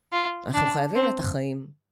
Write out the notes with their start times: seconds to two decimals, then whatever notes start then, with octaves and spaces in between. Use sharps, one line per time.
0.12 F4
0.54 D4
0.95 C4